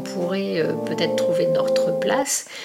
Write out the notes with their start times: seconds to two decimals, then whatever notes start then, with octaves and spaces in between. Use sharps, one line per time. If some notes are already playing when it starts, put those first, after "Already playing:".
Already playing: C3 G3 C4
0.15 D5
0.59 A#2 A3 D4
1.01 C5
1.45 E2 E3 A3 C4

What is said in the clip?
pourrait euh, peut-être trouver notre place,